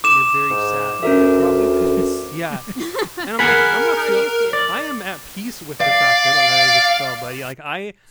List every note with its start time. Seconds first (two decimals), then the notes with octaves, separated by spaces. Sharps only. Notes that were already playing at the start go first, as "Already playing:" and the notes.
0.04 D6 E7
0.51 G#2
1.03 D2 C#4 A#4 E5
3.39 G#4 A#4 F#5 B5
4.53 D5
5.81 D5 F5